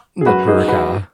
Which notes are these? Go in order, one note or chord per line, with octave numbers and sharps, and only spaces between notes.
G#4
F#2 F#3 F#4 B4
D#4 G#4
F#4 B4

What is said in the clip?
The poor car.